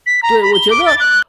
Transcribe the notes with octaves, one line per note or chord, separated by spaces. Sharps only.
B6
A#5
B5
G7
D6
A6
F#6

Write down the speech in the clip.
对，我觉得。